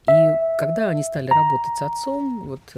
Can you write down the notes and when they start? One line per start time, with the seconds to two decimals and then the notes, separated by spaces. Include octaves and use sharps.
0.08 E5
1.31 A#5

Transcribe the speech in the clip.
И когда они стали работать с отцом, вот